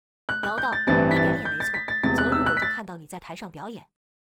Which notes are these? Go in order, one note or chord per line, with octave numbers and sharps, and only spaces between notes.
F#6
F#6
G6
A6
A1 G2 E3 G3 C4 A6
B6
A6
G6
A6
B6
A6
E1 E2 C3 A6
F#6
E6
F#6
B6
A6